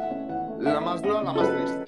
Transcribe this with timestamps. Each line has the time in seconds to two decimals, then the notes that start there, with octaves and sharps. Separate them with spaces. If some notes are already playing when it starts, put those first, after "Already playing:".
Already playing: E3 A3 E5 F#5
0.10 C#4
0.29 E3 F#5
0.48 A3
0.66 A3 E5
0.84 C#4
1.04 C#4 D#5
1.22 C#3
1.35 A4
1.41 F#3 B4
1.59 C#4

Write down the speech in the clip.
La más dura, la más triste.